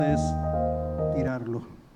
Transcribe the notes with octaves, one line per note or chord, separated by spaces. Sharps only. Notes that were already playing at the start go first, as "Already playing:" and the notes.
Already playing: D#3 D#5 F5 G5
D#2
D#5
A#3 C5 F5
D#2 A#4 D#5